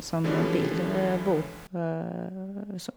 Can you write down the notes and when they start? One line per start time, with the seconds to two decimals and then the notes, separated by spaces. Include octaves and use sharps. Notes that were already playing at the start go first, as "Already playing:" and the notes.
0.24 D3 E3 F3 G3 G#3 C#4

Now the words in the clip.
som vill eh, bo. Eh,